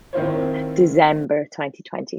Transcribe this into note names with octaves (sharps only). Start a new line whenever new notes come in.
D#3 C4 E4 F4 C5 C#5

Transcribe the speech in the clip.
December 2020.